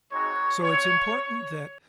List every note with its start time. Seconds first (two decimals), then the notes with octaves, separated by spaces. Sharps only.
0.12 G#3 C4 D#4 F#4 C#5
0.62 C4 F4 C#5